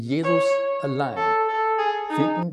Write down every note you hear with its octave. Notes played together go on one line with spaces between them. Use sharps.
C#5
A4
A4
G#4
D#4